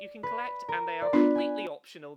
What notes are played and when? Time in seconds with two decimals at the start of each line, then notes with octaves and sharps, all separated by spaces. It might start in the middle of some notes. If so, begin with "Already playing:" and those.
Already playing: D5
0.23 B4
0.68 A#4
1.02 D5
1.13 B3 D4 F4 B4
1.35 G#5